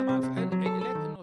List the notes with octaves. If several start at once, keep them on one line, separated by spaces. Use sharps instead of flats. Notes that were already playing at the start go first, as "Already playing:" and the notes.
Already playing: C4
C3
C3
F#3
F#3
A4
A4
D#3